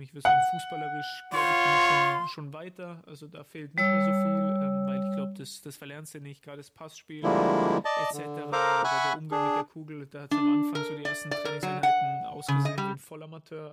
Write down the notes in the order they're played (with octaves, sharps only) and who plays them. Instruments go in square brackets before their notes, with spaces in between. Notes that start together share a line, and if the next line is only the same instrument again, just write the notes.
[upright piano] F#5
[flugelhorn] F4 [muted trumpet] C#5 [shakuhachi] C6
[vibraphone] G3 C#5 E6
[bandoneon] D3 F3 G3 G#3 A#3 E4
D5 D#5 A5
D3
A4 A#4 C5 F5 A#5 D6
E5 F#5 G#5 B5 C#6 F#6
D4 G#4
[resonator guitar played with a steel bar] D4
A#4
D5
D5
A#4
F#3
F#5
C#3
D#5
G3